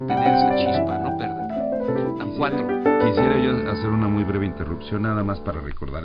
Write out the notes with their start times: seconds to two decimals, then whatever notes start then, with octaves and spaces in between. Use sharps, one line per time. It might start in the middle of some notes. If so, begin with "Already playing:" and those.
Already playing: C3
0.09 G3 F#5
0.17 G5
0.25 C4 F#5
0.33 G5
0.41 G3 F#5
0.50 D5
0.59 F#2
0.66 F#5
0.74 E3 E5
0.90 G3 F#5
1.01 F#5
1.07 E3 G5
1.22 G3 F#5
1.39 A3 F#5
1.50 E5
1.56 C4 D5
1.72 A3 C5
1.80 B4
1.88 C3 A4
1.95 G4
2.04 G3 E4
2.20 D4
2.36 G3
2.52 B3
2.68 B3 G4
2.85 D4 A4
3.01 G3 B4
3.17 D2 A4